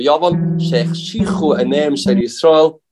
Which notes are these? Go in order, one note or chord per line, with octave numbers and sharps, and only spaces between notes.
E3 F#3
F#3 G#3
G3